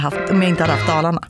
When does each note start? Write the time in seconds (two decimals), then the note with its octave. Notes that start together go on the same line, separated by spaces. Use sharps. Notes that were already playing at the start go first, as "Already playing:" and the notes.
0.12 F3 G3 F4 E5
0.65 G#2 G#4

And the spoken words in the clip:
haft, om jag inte hade haft Dalarna.